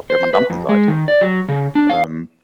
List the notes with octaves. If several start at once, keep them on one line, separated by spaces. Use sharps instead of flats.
C5
B4
F2
G#3
D#3
D5
F#3
C#3
D4
F5